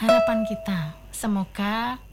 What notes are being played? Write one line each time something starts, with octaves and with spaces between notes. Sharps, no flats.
E5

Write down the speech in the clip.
harapan kita semoga